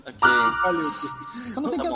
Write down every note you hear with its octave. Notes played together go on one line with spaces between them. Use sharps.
A#5 D6 F6 F#6